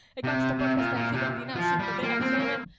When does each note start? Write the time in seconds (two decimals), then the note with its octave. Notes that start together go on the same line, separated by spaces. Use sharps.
0.24 C3
0.59 C3
0.77 A#2
0.96 A#2
1.14 C3
1.55 F3
1.79 G3
2.03 A#3
2.22 C4
2.40 A#3